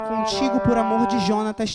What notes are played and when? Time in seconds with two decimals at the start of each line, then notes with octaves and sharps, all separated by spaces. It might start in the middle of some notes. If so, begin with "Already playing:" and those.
Already playing: A3
0.31 G3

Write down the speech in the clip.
contigo por amor de Jonatas